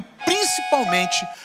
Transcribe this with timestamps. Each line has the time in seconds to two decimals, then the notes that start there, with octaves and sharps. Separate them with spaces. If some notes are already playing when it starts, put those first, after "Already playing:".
0.20 F#5 G#5
0.86 F5 D#6